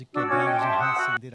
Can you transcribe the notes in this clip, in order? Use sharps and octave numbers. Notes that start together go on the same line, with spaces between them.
D4 F#4 E6
C#4 F#4 D6 G#6
D#5 G5
G4 E5 A5 C6
F#5 D#6 E6 F#6
F#4